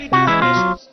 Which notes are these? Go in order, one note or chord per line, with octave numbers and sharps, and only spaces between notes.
C3 F#4
E3 G#3 E4
B2 F4
F#3